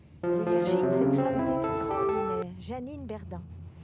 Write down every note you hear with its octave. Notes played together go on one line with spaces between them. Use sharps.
F3
F3
F#3
C3
C#3
C4
E4
A4
G4
A4